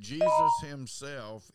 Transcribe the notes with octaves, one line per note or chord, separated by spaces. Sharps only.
D#5
B5
A#5